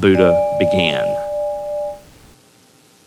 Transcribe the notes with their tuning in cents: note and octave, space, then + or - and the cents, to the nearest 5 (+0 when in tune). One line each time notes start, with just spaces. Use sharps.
D5 +5 G#5 -25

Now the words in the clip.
Buddha began.